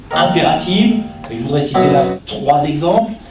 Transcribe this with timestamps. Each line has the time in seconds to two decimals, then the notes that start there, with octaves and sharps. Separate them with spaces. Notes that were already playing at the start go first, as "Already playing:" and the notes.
0.11 D#2 D#3 A#4
1.74 F#2 B2 F#3 B3 E4 F#4